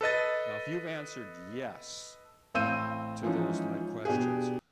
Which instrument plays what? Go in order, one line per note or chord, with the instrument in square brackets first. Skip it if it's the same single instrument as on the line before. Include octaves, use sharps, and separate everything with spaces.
[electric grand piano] A4 B4 D#5 A6
[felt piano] A1 C4 F5 E6 G6 D#7
E3 F3 G#3 C#4 D#4
B2 D4 G4 G#4